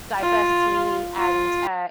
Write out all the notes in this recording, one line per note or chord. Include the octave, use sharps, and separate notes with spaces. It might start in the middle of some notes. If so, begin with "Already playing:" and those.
F4
F4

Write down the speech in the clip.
diversity and uh,